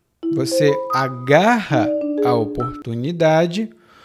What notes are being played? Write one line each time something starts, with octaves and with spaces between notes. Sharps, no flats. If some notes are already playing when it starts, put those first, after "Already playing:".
E4
C5
B5
D#6
D#4
D5
D4
G#4
E6